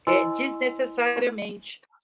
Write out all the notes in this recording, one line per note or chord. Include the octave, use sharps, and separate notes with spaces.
E4 C5 D#5 G#5 C6 E6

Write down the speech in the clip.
é, desnecessariamente.